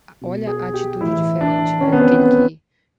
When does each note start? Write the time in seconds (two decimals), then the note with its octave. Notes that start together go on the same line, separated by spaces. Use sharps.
0.21 B2
0.47 G#4
0.74 G4
1.01 A2 E3 E4
1.41 D4
1.80 C3 D#3 C#4
1.93 B3
2.00 C4
2.20 B3